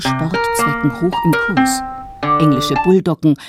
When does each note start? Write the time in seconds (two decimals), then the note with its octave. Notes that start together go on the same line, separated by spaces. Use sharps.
0.05 C3
0.34 A#4
0.59 A#3
1.12 A#5
1.33 A#4
1.57 C4
2.23 D3
2.76 A5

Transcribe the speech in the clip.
Sportzwecken hoch im Kurs. Englische Bulldoggen